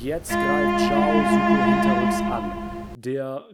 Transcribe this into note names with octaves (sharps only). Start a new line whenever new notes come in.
G#3 F4